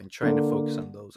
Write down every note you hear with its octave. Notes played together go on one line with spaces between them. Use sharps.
D3 A#3